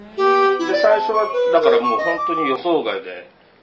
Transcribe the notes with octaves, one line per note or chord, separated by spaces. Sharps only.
G4
E4
D5
A5
C#6
B4
A#4
C#6
D#5
D6